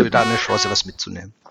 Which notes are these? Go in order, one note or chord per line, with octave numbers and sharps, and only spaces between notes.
F#4
F#4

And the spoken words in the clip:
du da eine Chance, was mitzunehmen.